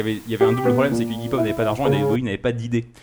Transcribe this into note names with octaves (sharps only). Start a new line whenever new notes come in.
G4
B3
A#2
E4
C#3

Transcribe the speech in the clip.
avait, il y avait un double problème, c'est que Iggy Pop n'avait pas d'argent et David Bowie n'avait pas d'idée.